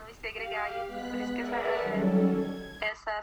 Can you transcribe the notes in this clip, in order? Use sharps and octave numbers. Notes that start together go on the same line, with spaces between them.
G4 F5
G#3 B3 F#6 B6
G#4 A#4 B4 D5 E5 F#5
D#3 F#3 G3 C#4 A4
G#6